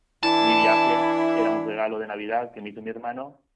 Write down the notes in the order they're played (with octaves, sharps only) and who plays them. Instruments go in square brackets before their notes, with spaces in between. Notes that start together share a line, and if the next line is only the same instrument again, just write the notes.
[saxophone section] E3 D4 E4 [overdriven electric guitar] A5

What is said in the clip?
mi viaje era un regalo de Navidad que me hizo mi hermano